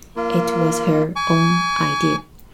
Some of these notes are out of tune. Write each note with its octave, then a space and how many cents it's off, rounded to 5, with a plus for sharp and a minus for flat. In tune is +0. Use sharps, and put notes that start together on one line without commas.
A#3 +0 F4 -35
G#5 +0 C#6 +40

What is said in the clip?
It was her own idea.